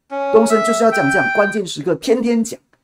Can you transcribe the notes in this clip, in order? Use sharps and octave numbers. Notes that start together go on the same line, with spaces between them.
C#4
E5
G5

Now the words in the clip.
东森就是要讲这样，关键时刻天天讲，